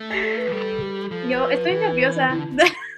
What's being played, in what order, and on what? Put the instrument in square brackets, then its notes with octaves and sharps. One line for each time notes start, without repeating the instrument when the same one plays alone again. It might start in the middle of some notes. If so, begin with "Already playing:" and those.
Already playing: [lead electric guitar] A3
[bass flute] G4
A4
B4
[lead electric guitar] F3
[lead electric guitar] G3 [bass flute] A4
[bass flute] G4
[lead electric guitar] F3 [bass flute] A4
[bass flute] B4
[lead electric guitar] E3
[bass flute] C4
[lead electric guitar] D3 [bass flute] E4
[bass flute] D4
D4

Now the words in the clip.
Yo estoy nerviosa.